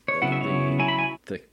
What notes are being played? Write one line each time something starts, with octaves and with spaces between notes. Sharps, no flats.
C#5
C#3 F#3 B3 E4 F#5
E5
C#5
F#3 E4 G#5
B5
G#5